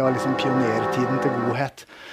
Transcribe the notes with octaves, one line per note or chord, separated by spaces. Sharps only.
G#2 E3 G3 C4 F#4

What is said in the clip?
og liksom pionertiden til godhet.